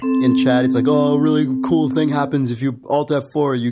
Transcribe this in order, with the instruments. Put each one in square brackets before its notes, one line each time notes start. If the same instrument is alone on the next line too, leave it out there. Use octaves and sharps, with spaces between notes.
[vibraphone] C4 A4